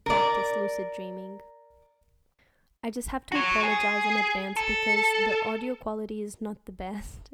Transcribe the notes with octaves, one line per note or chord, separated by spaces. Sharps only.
A#4 D5
F#4 C#5
G#4
A4